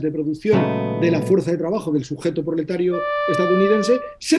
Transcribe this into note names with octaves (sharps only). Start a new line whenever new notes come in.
A#2 C#3 F#3 G#3 A3 B3
D5